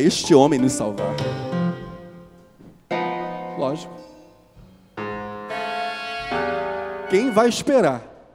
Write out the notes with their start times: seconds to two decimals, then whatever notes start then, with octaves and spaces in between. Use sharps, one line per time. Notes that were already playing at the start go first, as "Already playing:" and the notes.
0.24 A5
0.59 D4
0.98 D2
1.20 C3
1.52 F3
2.91 F3 B3 D#4
4.97 G#2
5.50 A3 C#4 F5
6.31 E2 G3 F#6
7.06 F#5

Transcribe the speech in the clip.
este homem nos salvar? Lógico. Quem vai esperar